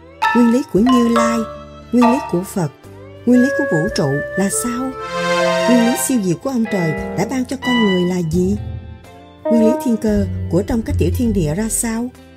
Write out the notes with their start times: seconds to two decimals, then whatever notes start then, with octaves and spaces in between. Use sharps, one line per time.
0.22 A5 A#5 E6 A6
0.87 F5 C6
1.16 D5 C#6 D6 E6
2.02 E5 F5 A5 A#5 D6
3.32 C#5
3.89 D5
4.51 A4
4.97 F3 C5
5.38 E5 A#5
5.69 G5
6.65 G3 A#4 E5 G#5
7.63 E3 F3 A#3 B5
8.33 E1 A2
9.45 D#4
10.16 F#2
10.70 D#4
10.90 F2
11.26 G1
11.52 F1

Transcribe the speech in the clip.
Nguyên lý của Như Lai, nguyên lý của Phật Nguyên lý của vũ trụ là sao? Nguyên lý siêu diệu của ông trời đã ban cho con người là gì? Nguyên lý thiên cơ của trong các tiểu thiên địa ra sao?